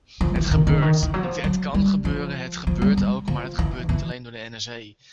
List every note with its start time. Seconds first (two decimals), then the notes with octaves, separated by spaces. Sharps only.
0.21 F3
0.36 E3
0.51 D#3
0.67 D#3
0.78 D3
0.82 D#3
1.03 E3
1.14 F#3
1.23 F3
1.44 F#3
1.74 G3
2.05 F3
2.67 F3
2.82 G3
2.97 G3
3.28 F3
3.59 E3
3.89 E3